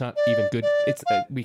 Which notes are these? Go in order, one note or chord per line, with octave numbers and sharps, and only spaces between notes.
D5
D5
F5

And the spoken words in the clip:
not even good. It's uh, we